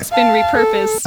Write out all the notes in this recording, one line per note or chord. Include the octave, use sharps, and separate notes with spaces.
F5 A5
A4